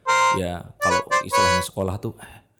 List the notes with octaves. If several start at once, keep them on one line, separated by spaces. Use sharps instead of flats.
A#4 C5
D5
B4 C#5
C5 D5
B4 C#5